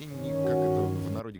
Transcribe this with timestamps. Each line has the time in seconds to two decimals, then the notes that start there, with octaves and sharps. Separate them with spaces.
0.10 G1 D#3 C#4
0.44 F#4